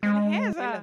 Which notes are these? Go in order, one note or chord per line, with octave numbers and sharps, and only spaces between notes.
G#3